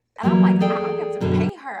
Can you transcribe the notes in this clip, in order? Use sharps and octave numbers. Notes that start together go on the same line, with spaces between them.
E3 F#3 G3 A#3
G#4 A4 D5 G5
F#2 B2 D3 C#4